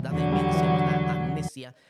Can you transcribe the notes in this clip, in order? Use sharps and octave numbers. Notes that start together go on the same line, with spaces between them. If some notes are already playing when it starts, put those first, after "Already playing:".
Already playing: C3 E3 G3
E2 D3 F#3
G3
E3